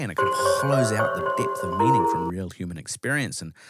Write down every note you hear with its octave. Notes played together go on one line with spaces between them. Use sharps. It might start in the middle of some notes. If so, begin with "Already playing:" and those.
G4 C5 C6
C5
C#5 C#6
C5
E5 E6
C5
C5 C#5 C#6
G4
C5 C6
G4
C5
C6
E4 A#4 A#5
G#4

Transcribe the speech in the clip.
And it kind of hollows out the depth of meaning from real human experience and